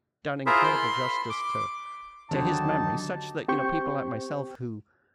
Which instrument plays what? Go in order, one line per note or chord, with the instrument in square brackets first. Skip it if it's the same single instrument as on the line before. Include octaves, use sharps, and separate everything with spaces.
[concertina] E4 F4 G#4 A#4 C5 E5
B5 C6
D6
[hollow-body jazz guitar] D#2 D3 F#3 [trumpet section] D#4 G4 A5
[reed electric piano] C4 G4 C5 G5 C#6 G6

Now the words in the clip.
done incredible justice to to his memory, such that you know people like myself who